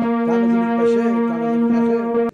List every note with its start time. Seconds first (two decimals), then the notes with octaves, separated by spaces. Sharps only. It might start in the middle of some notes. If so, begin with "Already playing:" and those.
Already playing: A#3
1.70 A#3
2.14 A#3